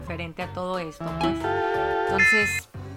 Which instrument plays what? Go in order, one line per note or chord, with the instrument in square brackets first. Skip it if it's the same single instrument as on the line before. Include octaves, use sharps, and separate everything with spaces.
[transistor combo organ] E3
[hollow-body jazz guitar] E4 G#5
[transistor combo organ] F4 G4 A4
[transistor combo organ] E6 [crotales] A6 C7 D#7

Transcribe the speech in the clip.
referente a todo esto, pues. Entonces,